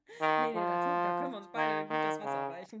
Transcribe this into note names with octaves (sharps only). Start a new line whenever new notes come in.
D#3
F3
D#3
D#3
C#3